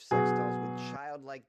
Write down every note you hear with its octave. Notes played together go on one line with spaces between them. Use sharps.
B2 F#3 G#4